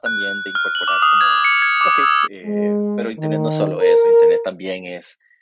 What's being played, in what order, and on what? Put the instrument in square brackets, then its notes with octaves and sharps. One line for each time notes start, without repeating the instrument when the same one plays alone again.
[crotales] F#6
F6
F#7
D6
D#6
G#6
C#7
G#6
D6
E6
[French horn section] G#3
D#3
A#4